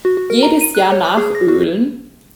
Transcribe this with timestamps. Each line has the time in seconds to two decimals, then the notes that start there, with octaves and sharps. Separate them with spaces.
0.05 F#4
0.17 F#4
0.30 A#4
0.43 A#5
0.61 D#7
0.75 F#6
0.91 C#5
1.05 D6
1.17 G#4
1.35 A#6
1.48 F#4